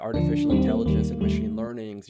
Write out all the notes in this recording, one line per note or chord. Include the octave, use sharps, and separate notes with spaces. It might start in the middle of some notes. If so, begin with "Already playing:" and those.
D#2 D3 F3 D4
D#2 D#3 G3 C4
A#3
D#2 D#3 G3 A#3
D#2 D#3 G3 A3